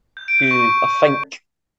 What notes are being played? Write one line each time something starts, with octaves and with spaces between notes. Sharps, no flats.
G6
D7
G6
C#6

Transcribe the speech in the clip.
who I think